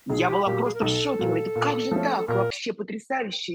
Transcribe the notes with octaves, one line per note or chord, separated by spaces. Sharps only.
B1 G#4
G4
A#2 F#3 G4
G#4
A#4
B1 A4
A#2 F#3
A#2
F3 A3 C#4
A4
A#2 A#4